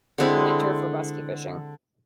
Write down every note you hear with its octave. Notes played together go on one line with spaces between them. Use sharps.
D3 G#3 C4 E4